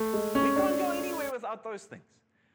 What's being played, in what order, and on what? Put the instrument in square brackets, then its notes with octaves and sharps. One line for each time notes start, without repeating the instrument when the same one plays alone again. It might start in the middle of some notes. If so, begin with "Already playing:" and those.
Already playing: [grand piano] A3
G#3
C#4
D4